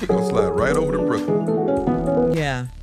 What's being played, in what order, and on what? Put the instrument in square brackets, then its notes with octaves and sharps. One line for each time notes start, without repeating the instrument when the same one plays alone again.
[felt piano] F#3 [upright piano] G#4
[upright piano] G#4
B3
D4
[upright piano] E3 [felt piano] G#3
[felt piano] A3
[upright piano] F#4
[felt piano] C#4
[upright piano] E3 [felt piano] B3
[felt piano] C#4
[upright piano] B3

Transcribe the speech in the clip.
He gonna slide right over to mm-hmm. Brooklyn. Yeah.